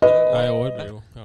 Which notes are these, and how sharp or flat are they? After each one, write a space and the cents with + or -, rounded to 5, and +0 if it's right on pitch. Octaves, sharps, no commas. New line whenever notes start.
B4 +20 D#5 +0